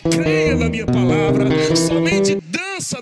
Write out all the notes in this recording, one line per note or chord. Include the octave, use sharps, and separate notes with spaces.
E3
D#3
E2
B2
D#3
C3
D#3
E3
E3
G3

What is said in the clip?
creia na minha palavra. Somente dança